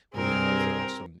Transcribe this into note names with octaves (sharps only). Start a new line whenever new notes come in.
C2 G2 C4 G#4 A#4